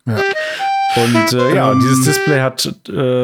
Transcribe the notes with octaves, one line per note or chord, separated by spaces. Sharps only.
G4
D#5
G5
E4
C5
D6
G4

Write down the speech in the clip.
Ja. ja. Und äh, ja, ähm, dieses Display hat, äh,